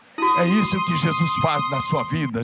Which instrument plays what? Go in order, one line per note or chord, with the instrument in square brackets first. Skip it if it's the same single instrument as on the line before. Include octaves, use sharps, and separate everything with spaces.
[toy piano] E4 F#4 [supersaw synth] C6 [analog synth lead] D#6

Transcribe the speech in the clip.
É isso que Jesus faz na sua vida.